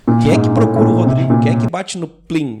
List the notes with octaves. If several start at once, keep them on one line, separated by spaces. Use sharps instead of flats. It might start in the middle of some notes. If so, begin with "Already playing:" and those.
A#2
G#2
A2
A2
A#2
C3
A#2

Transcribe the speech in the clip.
Quem é que procura o Rodrigo? Quem é que bate no plim?